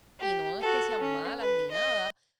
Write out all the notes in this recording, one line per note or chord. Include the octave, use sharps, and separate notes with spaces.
G4
F#4 A4
C#4
B4
D#5